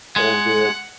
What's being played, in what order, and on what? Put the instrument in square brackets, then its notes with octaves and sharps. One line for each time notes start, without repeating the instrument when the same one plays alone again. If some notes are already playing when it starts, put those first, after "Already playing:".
[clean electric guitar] G#3 [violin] F#5